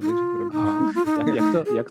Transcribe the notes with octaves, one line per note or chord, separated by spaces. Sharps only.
D#4
F4
D#4
F4
D#4
D4
D#4
D#4
G#4